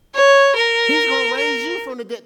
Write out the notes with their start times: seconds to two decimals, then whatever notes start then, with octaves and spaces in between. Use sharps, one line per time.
0.15 C#5
0.56 A#4
1.37 A#4